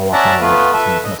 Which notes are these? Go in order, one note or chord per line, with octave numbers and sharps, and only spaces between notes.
C#4 D5 E5 F#5 A5 A#5
A3 B3 F4 B4
A4 B4 E5
D#5